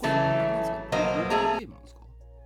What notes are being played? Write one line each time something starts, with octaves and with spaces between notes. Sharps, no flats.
C#3 E3 F#3 A3
B2 F#3 A#3 C5 D#5
A3 G#4 A#5